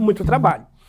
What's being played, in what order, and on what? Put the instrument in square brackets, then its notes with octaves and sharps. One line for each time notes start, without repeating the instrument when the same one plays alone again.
[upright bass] D#3